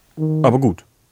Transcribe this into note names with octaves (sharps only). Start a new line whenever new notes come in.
D#3